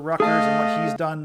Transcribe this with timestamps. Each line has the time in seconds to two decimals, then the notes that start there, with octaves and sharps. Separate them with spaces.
0.20 A3 G#4 D#5 F5 A5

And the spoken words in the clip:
Rutgers, and what he's done